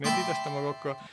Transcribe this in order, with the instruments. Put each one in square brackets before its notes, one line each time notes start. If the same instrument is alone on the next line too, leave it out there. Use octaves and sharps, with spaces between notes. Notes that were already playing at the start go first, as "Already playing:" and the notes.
[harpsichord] E5 G5 A5 B5 C6 D6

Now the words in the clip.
need liidestama kokku.